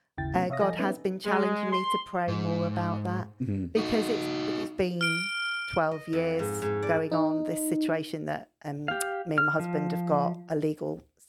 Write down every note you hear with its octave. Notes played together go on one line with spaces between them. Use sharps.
G1 D#2 C#3 E4 G5 A6
C3 A3 B3 C#4
C3 C#5 E5 F5 D#6 A#6
F3 A4 D#5 G#5 A#6
B3 C#4 D#4 B4 E5
G#3
C6
G#2
D#4 F#4
F6 D7
D#5
F2
G#2
G#2
D5
D#4
G4 F5
F6
F3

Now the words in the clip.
uh, god has been challenging me to pray more about that Mm-hmm. because it's it's been 12 years going on this situation that um me and my husband have got a legal